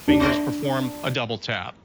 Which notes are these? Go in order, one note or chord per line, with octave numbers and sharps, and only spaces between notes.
D4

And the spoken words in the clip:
fingers perform a double tap.